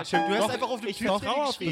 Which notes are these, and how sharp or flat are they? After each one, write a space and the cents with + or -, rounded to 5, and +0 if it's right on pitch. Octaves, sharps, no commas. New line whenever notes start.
E4 +0 D5 +0 G#5 -40